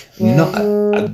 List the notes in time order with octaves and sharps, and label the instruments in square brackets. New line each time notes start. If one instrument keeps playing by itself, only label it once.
[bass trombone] F#3
G#3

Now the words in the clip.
not